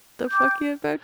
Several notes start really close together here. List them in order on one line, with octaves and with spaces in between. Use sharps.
G6 D6 G5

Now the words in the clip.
the fuck you about